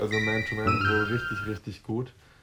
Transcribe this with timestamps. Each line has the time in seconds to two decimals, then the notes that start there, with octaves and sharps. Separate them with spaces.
0.12 A#6 B6 D7
0.66 G2 E6 D#7
0.81 F6 G6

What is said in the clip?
also Man-to-Man, wohl richtig, richtig gut.